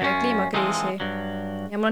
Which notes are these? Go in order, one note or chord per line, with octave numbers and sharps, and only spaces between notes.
F#2 C#4 F4
E3 F3 G#3 C4 D#4
G2 F#3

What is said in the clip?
kliimakriisi ja mul